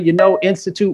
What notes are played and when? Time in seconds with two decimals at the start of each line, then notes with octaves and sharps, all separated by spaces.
0.19 D#5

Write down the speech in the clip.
you know Institute